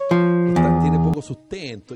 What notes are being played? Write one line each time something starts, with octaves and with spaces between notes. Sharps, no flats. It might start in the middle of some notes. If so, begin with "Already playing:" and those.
Already playing: C#5
F3
E2